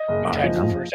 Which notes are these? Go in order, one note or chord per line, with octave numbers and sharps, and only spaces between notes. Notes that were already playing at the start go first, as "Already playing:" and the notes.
Already playing: D#5
F#1
F3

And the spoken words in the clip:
we tied for first?